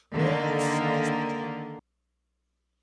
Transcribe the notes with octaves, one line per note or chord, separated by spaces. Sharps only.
D3 D#3 A#3